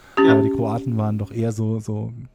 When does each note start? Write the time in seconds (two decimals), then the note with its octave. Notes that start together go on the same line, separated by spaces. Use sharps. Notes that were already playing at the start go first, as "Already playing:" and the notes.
0.17 C#4 G4